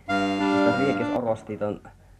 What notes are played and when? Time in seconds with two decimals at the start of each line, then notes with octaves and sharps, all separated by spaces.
0.09 G2 F5
0.39 G3 D4
0.69 G2
1.00 D4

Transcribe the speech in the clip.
Ja sitten riekis orosti ton,